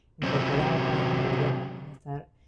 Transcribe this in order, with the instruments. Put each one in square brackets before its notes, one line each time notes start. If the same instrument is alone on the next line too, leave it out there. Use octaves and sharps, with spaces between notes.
[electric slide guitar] C3 F#3 C4 C#4